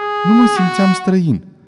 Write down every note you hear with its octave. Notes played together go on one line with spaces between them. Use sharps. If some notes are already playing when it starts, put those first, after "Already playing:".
Already playing: G#4
F#4